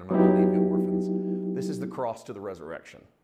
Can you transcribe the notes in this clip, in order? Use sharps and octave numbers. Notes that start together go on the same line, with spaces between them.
F#3 B3 D#4 E4 G4